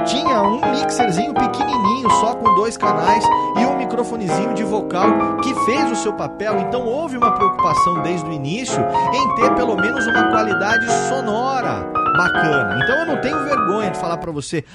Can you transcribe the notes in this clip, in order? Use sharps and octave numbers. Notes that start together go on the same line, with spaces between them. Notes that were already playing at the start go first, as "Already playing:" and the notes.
Already playing: E3 A3 D4 F4
C6
A#5
B5
D#3 G#3 C#4 G#5
G5
F#5
F5
A#2 G3 B3 D4 G5
G#5
B5
C6
C6
F3 G#3 C4 B5
C6
C3 D#3 G#3 B3 C6
A#5
A#5
B5
D#3 F#3 A#3 D4
D#3 G3 C4
G#2 E3 A3 D4 C#6
D6
D6
C#6
E3 A3 C#4
G2 D3 G3 A#3
F#3 B3 D4 D6
C#6
C6
C6
C#6
G#2 F3 G#3
C#3 F3 A3 C4
A#5
B5
C6
C#6
G#2 E3 G3 A#3 D6
F6
G6
G6
A2 F#3 B3 F#6
E6
F6
G6
C#3 F#3 A#3
D#3 F#3 B3
D#6
E6
F6
F#6
F3 G#3 B3 G6
F6
F#6
G#6
G6
C3 D#3 F#3
D#6
D6
D#6
D3 F#3 A3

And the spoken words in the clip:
tinha um mixerzinho pequenininho, só com dois canais canais e um microfonezinho de vocal que fez o seu papel. Então houve uma preocupação desde o início em ter pelo menos uma qualidade sonora bacana. Então eu não tenho vergonha de falar para você.